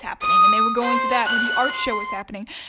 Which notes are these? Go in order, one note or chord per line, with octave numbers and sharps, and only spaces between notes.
D#6
C5
F#6
C6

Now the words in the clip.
happening and they were going to that, or the art show was happening.